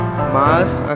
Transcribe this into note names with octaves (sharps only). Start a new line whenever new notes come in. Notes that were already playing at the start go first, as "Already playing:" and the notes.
Already playing: A#1 A2 F3 G3 F4
D3 D4
F1 E2 E3